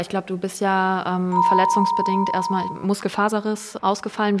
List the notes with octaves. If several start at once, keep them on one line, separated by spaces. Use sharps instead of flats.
A#5 B5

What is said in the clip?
Ich glaube, du bist ja ähm, verletzungsbedingt erstmal Muskelfaserriss ausgefallen.